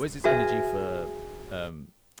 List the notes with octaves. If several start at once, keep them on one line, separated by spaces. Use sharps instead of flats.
C#4 F#4 G#4 B4 E5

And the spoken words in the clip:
Where's its energy for um,